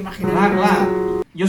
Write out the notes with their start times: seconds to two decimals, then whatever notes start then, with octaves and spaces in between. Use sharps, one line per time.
0.23 F#3 F4 G#4
0.52 F#3
0.66 F4 G#4
0.80 F#3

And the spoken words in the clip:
imaginar. Clar, o clar. sea, Jo